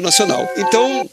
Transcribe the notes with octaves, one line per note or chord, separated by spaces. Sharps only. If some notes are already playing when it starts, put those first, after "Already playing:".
C5 G5
F#5
F#4
A5
F#4 G5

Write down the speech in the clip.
nacional. Então,